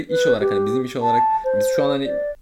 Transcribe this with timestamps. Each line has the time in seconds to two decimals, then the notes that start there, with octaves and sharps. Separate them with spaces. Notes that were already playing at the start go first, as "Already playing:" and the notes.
0.10 B4
0.40 G4
1.02 A5
1.44 C5
2.05 D5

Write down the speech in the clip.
iş olarak hani bizim iş olarak biz şu an hani